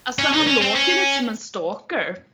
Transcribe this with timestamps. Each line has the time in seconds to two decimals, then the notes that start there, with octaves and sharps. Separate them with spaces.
0.19 C#4
0.33 D#4
0.47 C#4
0.62 C4
0.75 C#4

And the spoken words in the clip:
Alltså han Eh. låter ju lite som en stalker.